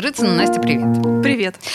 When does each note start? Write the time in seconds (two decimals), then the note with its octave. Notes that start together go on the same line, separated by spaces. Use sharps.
0.18 A#3
0.39 F4
0.61 A#2
0.82 A#2
1.03 A#3